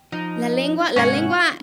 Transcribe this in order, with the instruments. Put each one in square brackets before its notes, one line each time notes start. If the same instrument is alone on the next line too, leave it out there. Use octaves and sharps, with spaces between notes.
[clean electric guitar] F3 [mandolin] D#4
[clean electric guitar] G#2 C3 G#3 [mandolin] C#4 F#5 G#5